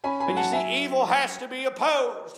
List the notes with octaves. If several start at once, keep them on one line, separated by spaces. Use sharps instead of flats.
C#4 G#5 B5
G#5 B5
F#3
F#5 A5
E5 G#5